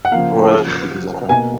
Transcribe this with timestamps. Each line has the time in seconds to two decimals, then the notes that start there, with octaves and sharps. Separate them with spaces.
0.05 F#5
0.11 C#3 F3 A#3 F5
1.29 B2 A#3 G#5